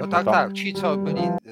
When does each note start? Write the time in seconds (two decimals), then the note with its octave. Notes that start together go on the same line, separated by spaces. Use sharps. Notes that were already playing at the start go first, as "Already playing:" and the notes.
Already playing: G3
0.75 G3
1.06 E3
1.17 F3